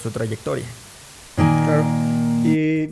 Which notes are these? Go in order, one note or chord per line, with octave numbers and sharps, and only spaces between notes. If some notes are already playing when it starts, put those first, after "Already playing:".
A#2 D#3 A#3 G#5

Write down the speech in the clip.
su trayectoria. Claro. Y